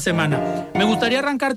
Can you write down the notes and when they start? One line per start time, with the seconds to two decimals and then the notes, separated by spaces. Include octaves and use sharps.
0.09 G#2 D#3
0.31 F#2 D3 F3 G4 A#4 D#5
0.75 F2 G3 D#4 F4 F5 F#5
1.08 G3